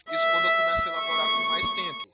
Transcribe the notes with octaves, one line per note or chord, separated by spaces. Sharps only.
E5
C#6